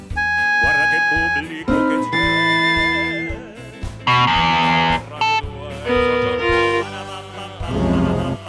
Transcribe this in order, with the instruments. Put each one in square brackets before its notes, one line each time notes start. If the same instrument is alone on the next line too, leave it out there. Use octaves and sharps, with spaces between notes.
[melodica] G#5
[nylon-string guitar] C4 D4 D#4 [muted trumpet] B5 [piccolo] F6
[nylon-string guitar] E3 [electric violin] A6 [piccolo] C7
[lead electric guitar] B2
E2
A4
[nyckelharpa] B3 A#4
F4 A#4
[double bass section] F1 B1 C3 F3 G#3 C#4